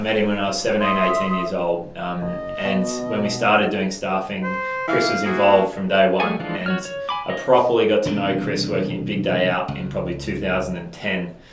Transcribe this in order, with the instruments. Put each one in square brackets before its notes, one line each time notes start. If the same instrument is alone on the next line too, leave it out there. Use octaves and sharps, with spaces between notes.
[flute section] E5 C6 D#6
[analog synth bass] F#1 [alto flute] D#5
[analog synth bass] B2
[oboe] C5
[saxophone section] E3 [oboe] F5
[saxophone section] A#3 E4 F#4 [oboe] G#4
[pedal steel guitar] G3 A3 G#4 A4 G#5
E3 F3 G#3 D4 F4
F#4 C#5 F6
C#5
G#5 B5 D6
C#5 D#5
[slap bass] E1 C2 D#3 D4
C#2